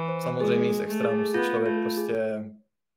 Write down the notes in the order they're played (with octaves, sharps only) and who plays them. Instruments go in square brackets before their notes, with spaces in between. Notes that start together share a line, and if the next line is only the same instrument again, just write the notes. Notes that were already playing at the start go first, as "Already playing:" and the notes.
Already playing: [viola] E3
[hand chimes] C5
[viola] G#3 [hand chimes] G#4
[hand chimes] G#4
[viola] A3
[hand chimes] G#4
[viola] B3 [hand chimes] F4
[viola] A3 [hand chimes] F4
[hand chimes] G#4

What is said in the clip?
samozřejmě nic extra, musí člověk prostě